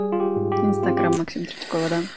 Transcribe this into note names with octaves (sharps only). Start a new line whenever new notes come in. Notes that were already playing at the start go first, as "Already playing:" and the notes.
Already playing: G3 G#4
F4
G4
G#2
G4
C4 F4
G4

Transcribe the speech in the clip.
Инстаграм Максима Третьякова, да.